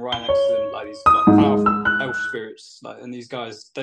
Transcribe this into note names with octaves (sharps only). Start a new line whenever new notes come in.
G7
C#5
D#6
G#2
G#3
E6
F#6